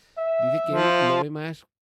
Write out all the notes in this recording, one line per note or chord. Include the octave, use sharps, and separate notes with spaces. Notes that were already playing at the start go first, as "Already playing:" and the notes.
E5
F3